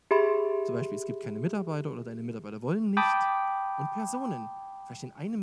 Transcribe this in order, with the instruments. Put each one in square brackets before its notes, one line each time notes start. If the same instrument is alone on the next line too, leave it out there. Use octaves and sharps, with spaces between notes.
[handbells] G4 G#4 E5 B5 C6
[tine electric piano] G5 A5 B5 D6 D#6